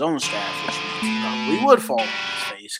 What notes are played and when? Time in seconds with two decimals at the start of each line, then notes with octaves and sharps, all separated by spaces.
0.23 D3 F3
1.02 B2 A3
1.99 G3 F#4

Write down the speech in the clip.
own staff, which means he probably would fall on his face